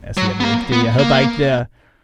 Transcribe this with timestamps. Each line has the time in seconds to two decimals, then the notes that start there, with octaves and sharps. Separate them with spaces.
0.17 F#3
0.40 B3
0.45 A#3
0.72 B3
0.99 A#3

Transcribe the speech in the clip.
altså jeg ved ikke det, jeg havde bare ikke det der,